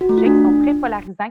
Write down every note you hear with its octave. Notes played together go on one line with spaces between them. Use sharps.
F#4
A3
F4
D4